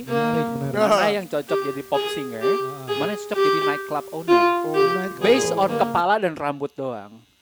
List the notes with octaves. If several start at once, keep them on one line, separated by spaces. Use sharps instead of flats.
A#3
G4
G#4
G4
G#4
G4
F4
G4
G#4
A#3